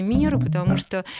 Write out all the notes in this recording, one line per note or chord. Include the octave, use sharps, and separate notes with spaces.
D2 F#3 G3 C#4
B2 B3 C4 D4
D#3
C#3 F#3 C#4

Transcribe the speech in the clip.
меры, потому да. что